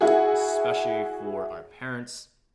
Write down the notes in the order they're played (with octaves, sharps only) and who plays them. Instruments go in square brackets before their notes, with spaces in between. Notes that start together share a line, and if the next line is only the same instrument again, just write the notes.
[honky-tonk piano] E4 F#4 G#4